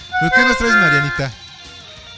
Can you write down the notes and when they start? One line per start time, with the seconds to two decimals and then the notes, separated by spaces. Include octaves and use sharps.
0.13 F#5
0.32 C5
0.68 F4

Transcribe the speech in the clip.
¿Por qué nos traes Marianita?